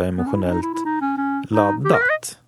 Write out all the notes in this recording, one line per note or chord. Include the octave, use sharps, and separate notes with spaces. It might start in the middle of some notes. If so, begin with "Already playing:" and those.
B3
C#4
E4
C#4
D#4
E4
E4
D#4
C#4
C#4
D#4
G4
A#4
B4
D#5